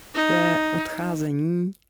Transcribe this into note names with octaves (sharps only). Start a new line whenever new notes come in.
D#4